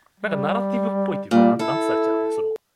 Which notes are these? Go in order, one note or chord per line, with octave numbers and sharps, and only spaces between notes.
G3
A#2 G3
E4 A4